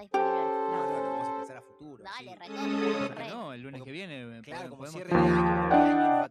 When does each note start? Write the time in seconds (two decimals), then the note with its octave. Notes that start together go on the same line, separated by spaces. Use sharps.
0.14 C#4 G4 A4 C5
2.42 G#3 C#4 A4 D#6
5.11 D#2 F3
5.70 D4 E4 D5 D#5 F#5 G5